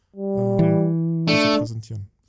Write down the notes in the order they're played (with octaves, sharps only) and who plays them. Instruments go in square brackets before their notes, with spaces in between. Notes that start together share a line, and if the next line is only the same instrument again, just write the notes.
[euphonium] G3
[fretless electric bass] E3
[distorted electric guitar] A3 [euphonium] D4